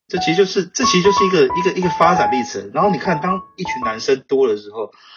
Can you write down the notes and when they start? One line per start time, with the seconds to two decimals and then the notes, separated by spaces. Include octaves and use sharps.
0.17 F#5
0.83 C#6
1.05 B5
1.17 C#6
1.50 B5
1.82 A5
2.04 F#5
2.16 G#5
2.82 G#5
3.05 A5
3.27 C#6
3.65 A5
3.82 C#6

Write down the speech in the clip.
这其实就是这其实就是一个一个一个发展历程。然后你看，当一群男生多了之后，